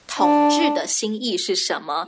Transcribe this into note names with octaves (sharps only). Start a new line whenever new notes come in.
D4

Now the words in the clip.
统治的心意是什么？